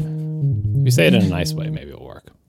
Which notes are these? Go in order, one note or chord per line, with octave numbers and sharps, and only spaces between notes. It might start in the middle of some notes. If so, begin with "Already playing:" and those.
Already playing: D#3
C#3
G#2
G#2
C#3
B2
D#3
F#3
D#3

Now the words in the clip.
If you say it in a nice way, maybe it'll work.